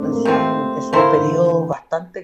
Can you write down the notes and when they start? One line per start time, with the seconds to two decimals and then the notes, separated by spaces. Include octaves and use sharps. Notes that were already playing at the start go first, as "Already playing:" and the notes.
Already playing: A3 C4 D4
0.10 A#3
0.15 A3
0.25 C3 F3 C4
0.92 D3 A#3 E4 A4 C5
1.15 D3
1.26 E3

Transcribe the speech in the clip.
es un, es un periodo bastante